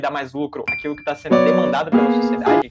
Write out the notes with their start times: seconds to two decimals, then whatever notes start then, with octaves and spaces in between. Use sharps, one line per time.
0.68 D7
1.30 F#3 B3 C#5 D5
1.92 A#3 B3 G#4 F5
2.46 D4 E4 F4 G#4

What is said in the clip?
dá mais lucro, aquilo que está sendo demandado pela sociedade.